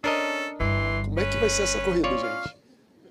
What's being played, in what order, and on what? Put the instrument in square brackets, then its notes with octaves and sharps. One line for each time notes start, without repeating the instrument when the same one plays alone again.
[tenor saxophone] C#4 [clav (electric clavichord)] D4 A#4 D#5 [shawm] A4
[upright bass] G1 G2 [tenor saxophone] E3 [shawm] C6
[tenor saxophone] C#4 [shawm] B4
[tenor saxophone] C#4 [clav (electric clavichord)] F4 C#5 D5
[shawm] F5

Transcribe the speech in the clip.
Como é que vai ser essa corrida, gente?